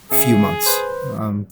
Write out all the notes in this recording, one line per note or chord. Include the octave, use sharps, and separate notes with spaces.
C#3 G#4 E5 C#7
B4 C5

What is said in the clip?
few months. Um,